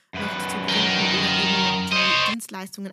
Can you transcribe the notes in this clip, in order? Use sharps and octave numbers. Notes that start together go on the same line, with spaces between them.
F#2 B4
A#4 G5
C5 C#5 D#5